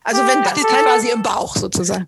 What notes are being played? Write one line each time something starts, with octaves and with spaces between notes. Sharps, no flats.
G4
A4